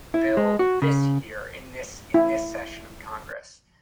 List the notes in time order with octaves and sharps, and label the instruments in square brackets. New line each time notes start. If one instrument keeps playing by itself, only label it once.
[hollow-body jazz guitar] E4
G#3
F#4
C#3
[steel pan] E4